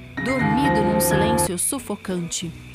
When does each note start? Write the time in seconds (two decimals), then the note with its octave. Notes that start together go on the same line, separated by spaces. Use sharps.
0.17 C#3 A#6
0.28 C7
0.39 D#2 A#6
0.64 F3 A#6
0.88 F3
1.11 D#2 G#6